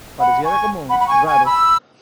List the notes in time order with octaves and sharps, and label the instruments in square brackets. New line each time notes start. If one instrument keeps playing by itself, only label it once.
[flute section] F#5 B5
G#5 C#6
F#5 B5
B5
G#5 C#6
G#5 C#6
B5 E6